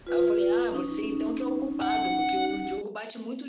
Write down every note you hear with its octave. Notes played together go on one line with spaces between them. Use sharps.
F4 B4
C#4 D#4
F#5